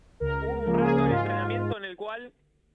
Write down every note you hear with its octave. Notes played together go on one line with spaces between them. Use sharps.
C#2 A#4
C#3 F3 A#3 C#4
G#4
G#2 F4